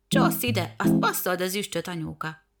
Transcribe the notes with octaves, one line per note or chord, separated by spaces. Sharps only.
E3 G#3 C4 E4
A2
E3 G#3 C4 E4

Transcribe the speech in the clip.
Csossz ide, azt passzold az üstöt anyóka.